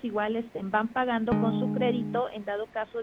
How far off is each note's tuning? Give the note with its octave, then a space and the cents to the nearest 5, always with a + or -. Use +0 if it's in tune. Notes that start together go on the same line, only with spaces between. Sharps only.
D3 +40 G#3 +0